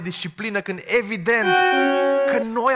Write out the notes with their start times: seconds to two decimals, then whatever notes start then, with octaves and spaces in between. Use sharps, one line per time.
1.42 F#4 G5
1.75 C#4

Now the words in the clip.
disciplină când evident că noi